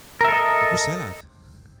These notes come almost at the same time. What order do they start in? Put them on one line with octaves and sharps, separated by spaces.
A#4 E5 A4 D#5